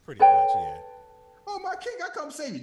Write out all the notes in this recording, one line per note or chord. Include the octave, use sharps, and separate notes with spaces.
A4 B4 C#5 G5